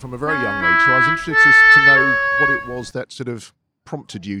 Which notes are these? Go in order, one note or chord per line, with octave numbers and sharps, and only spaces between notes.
C#4
E4
A4
C#5